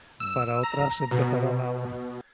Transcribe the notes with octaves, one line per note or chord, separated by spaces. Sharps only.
E6
A#5
B2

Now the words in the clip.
mm. para otras empezaron a